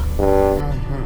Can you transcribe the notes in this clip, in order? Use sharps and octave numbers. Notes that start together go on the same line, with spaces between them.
G2